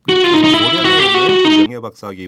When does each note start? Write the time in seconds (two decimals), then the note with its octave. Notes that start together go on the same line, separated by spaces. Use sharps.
0.09 F#4
0.24 F4
0.34 D#4
0.44 D#4
0.54 E4
0.84 F#4
0.99 G4
1.14 F#4
1.29 F#4
1.45 D#4